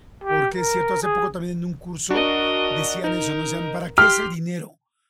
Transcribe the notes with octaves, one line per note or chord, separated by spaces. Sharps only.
G4
A#4
G#4
D4 F#4 A#4 D#5
D#4 A#4
G4 C6 F6